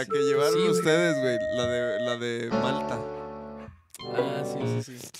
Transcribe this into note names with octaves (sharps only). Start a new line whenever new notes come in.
A4
D#5
D2 D3 A3 C#4 F5
B2 D3 G3 C6
F#3 C#4 B4
A#1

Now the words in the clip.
casi. que llevaron Sí, ustedes, güey. La de, la de Malta. ah, sí, sí, sí.